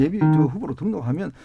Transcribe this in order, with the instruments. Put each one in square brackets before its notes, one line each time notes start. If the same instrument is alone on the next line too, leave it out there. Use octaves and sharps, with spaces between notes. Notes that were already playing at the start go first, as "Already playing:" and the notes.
[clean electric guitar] D#3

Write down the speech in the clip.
예비 저 후보로 등록하면